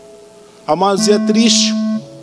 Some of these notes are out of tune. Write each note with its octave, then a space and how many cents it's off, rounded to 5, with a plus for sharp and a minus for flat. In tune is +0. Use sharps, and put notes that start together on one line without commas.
A3 -20